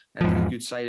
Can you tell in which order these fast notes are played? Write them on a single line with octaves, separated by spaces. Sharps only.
F3 G#2 E2